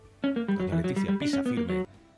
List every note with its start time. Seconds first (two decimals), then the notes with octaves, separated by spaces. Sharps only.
0.24 C#4
0.36 A#3
0.48 G3
0.60 F#3
0.72 E3
0.84 F#3
0.96 G3
1.09 G3
1.22 D4
1.33 C#4
1.46 B3
1.57 A#3
1.69 F#3